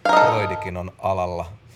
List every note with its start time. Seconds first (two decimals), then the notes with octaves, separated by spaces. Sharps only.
0.05 F5
0.09 A#4
0.13 D#5
0.17 A4